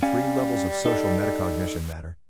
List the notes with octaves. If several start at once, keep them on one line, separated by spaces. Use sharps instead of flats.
G3 C#4 F5 G#5
D#4 A4